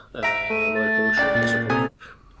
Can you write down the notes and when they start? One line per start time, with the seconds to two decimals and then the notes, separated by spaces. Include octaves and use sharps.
0.23 E5 A#5 D7
0.50 A3 D#7
0.75 A6
1.17 C#2 D5 G5
1.35 A#2
1.69 C3 A3 G#5 A#5 D#6